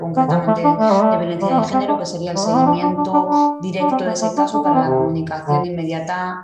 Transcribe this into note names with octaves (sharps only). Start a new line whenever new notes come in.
C4
D3
F3
A3
D4
A3
G3
A3
G3
C4
A3
C4
D4
G3
A3
C4
D4
D4
D4
D4
D4
D4
C4
A3
A3
D4
D4
D4
C4
C3
D3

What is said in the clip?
concretamente de violencia de género, que sería el seguimiento directo de ese caso para la comunicación inmediata